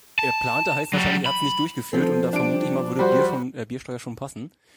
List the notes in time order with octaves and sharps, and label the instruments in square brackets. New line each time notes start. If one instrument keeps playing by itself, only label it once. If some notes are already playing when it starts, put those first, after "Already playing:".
[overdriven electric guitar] A5
F#3 G3
B5
[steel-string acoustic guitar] F3 C4 [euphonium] A4
[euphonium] G3 [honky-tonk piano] D4 D7
[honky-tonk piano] G3 F#4 [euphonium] G4 [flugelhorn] C5